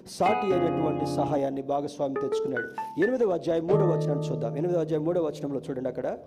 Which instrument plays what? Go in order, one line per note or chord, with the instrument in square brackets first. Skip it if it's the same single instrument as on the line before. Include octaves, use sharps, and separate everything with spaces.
[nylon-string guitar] B3 F#5 [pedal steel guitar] G#4
[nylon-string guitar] F2 [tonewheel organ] C#3 D4
[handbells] G#4
A4
F#6
A5
A6
[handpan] D#3 F4 A4 D5 D#5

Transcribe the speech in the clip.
సాటి అయినటువంటి సహాయాన్ని భాగస్వామి తెచ్చుకున్నాడు. ఎనిమిదవ అధ్యాయం మూడవ వచనాన్ని చూద్దాం. ఎనిమిదవ అధ్యాయం మూడవ వచనంలో చూడండి అక్కడ.